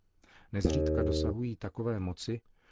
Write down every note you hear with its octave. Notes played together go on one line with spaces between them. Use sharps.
D#2